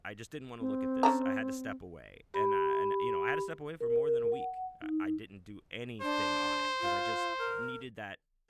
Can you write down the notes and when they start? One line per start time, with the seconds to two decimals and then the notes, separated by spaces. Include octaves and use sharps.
0.60 C4
1.03 C#4 A4 A#5
2.34 G4 B5
3.81 A#4
4.32 F#5
4.82 D#4
6.02 D4 C5
6.80 F4
7.38 A#4